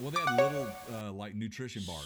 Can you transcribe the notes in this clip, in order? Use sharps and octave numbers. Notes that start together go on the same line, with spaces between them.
D6
F#5
C#5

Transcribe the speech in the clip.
Well, they had little uh, like nutrition bars.